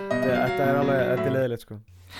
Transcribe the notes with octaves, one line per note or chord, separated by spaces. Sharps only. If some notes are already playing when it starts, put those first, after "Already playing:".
Already playing: G3
B2 D#5
D#5
F#3
F5
F#3 F5
B2
F#3
F#3
A2 E5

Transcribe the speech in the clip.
þetta, þetta er alveg, þetta er leðilegt sko.